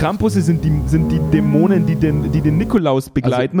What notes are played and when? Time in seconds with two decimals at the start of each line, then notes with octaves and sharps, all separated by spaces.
0.22 G#2
0.54 C2
0.94 D#2
1.27 G#3
1.67 B2
1.98 D2
2.37 A1